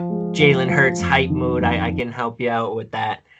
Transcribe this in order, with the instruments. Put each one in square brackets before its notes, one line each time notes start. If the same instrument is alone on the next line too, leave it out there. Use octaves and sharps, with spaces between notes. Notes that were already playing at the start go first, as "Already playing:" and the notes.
Already playing: [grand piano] F3
G#3
F3
F3
F2
D#3
F2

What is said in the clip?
Jalen Hurts hype mood. I, I can help you out with that.